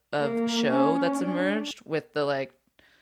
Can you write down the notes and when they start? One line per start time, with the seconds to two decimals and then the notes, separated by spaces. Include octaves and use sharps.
0.20 A#3
0.68 C#4
1.13 D4